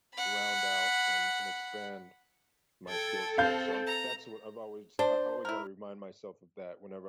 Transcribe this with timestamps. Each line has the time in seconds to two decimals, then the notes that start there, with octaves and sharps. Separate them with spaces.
0.14 F#5 B5
2.88 A4 G5 G#6
3.38 C4 F5 G6
3.87 A#5
4.99 D4 C5
5.45 E4 A#4